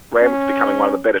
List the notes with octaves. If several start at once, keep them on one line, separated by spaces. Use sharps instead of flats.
C#4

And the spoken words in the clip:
Randwick's becoming one of the better